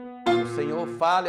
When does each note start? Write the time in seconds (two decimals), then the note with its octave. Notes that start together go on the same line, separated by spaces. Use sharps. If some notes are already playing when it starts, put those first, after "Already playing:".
Already playing: B3
0.26 A#2 F4